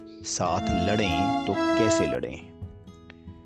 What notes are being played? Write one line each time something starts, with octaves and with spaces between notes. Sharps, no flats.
A3 F5
C#4
E4 E5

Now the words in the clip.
साथ लड़ें तो कैसे लड़ें।